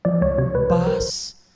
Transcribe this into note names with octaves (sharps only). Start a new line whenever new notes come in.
F3 D5
C#2 C#5
C3 C#5
C#2 B4
F3 C5
A#4